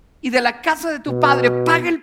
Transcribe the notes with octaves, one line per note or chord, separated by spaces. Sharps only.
B2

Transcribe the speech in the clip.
y de la casa de tu padre, paga el